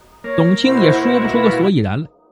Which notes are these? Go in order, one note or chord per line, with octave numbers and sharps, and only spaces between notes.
A#3 C#5
B2 E4 F#4 C5
F4 B4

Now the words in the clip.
董卿也说不出个所以然来。